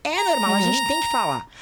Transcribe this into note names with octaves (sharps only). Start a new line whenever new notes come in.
A#5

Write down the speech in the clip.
É normal. A gente tem que falar.